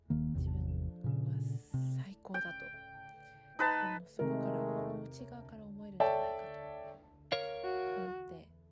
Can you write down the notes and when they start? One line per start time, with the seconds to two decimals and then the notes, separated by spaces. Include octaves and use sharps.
0.10 D#1 D#3 A#3
0.34 G#1 E2 C3
1.04 A#2 C#3
1.74 C3
2.34 G5
3.59 D#4 B4 A5
4.19 C3 D#3 G#3 A3 A#4
6.00 A4 C#5 D5 E5 G5 A5
7.32 A#4 C#5 F5
7.65 F#4